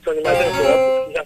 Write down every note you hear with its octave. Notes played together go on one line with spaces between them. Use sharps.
F3
G4
F#3
C#4
C4